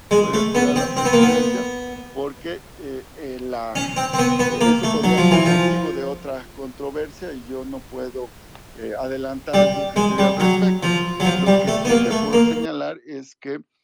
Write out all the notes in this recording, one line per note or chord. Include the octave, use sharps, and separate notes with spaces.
G#3
A3
B3
C4
C4
B3
A#3
B3
C#4
C4
C4
B3
B3
A#3
A3
F#3
F3
E3
F3
G3
G#3
G3
F#3
F3
F#3
F3
G3
A3
B3
A#3
A3
A#3